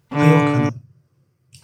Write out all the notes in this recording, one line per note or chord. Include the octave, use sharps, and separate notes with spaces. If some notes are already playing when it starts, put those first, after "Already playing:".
D3